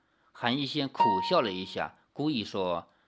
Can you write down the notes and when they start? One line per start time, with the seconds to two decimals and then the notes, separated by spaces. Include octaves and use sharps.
1.00 A#5